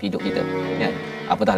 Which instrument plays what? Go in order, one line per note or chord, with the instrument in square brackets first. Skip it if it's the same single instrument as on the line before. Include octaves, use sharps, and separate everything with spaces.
[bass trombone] F#2 [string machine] D#3 A#3 [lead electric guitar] F#3
[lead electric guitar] A3 F#4